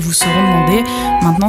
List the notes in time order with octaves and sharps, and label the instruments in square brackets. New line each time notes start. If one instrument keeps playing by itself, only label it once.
[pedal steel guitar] B3 F#4 C5
[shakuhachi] G#5